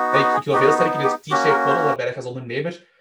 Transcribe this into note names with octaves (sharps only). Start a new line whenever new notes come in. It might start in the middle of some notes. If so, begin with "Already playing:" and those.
Already playing: B3 D#4 F#4
G4
G#4
B3 D#4 F#4 G4
F#4
G4
A#3 C#4 F#4 G4
A#4
C5